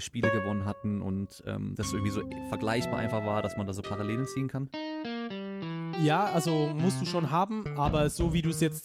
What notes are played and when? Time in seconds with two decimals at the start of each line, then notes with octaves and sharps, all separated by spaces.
0.23 C#5
1.83 D2 G2 C4 C#6
2.30 A5
2.81 B2 F3 E5
3.27 F1
3.84 G4 D#5
4.74 D#4
5.05 A#3
5.30 G3
5.62 E3
5.93 G4
6.26 F#4
6.47 E4
6.79 C3
7.06 F3
7.66 D3
7.85 F1 A#1 F#2
8.20 F#1 C2 E3
8.44 D#3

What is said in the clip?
Spiele gewonnen hatten und ähm, das irgendwie so vergleichbar einfach war, dass man da so Parallelen ziehen kann? Ja, also musst du schon haben, aber so wie du es jetzt